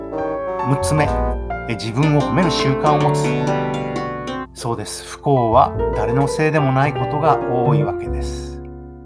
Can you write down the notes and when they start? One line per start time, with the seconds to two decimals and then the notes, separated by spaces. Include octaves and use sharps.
0.12 D#3 C#5
0.47 F#3
1.05 G#3 B3
2.03 D4
2.20 C4
2.42 A3
2.59 A3
2.86 F#3
3.00 D3
3.24 B2
3.47 G3
3.74 F5
3.96 F#4
4.27 C4
5.36 B5
5.65 A3
5.79 A#4
5.93 B4
6.07 A5
6.27 B4
6.52 A6
6.85 B2
7.01 D4
7.25 A#4
7.41 C#4
7.65 D3